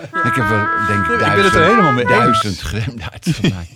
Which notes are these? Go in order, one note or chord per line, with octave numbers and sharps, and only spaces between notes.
E4
D#4
E4
G4
G#4
B4
E5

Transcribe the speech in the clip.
Ik heb wel, denk ik, Nee, ik ben het duizend, er helemaal mee eens. duizend gremdaad gemaakt.